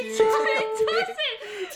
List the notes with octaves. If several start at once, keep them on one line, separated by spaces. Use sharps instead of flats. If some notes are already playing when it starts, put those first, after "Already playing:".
A4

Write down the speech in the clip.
It's, took a it big- doesn't.